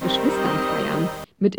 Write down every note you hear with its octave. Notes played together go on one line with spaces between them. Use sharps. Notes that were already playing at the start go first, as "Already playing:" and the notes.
Already playing: D#3 G3 C4
D#5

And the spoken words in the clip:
Geschwistern feiern, mit